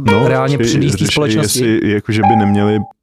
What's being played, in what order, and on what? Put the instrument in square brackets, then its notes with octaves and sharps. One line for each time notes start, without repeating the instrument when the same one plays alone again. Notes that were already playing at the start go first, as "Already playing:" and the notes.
[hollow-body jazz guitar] A#4
[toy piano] D5 G5 G#5